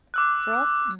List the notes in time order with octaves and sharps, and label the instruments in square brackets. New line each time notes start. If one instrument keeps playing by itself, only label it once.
[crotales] D6 E6 F#6